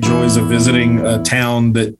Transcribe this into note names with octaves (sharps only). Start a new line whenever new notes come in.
E2 E4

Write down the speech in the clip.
joys of visiting a town that